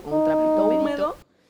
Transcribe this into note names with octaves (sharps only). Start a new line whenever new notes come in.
D#4